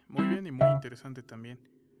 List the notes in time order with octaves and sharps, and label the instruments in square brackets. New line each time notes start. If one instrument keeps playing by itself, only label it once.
[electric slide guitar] G3 C4 E4
[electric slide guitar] C#3 [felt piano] E5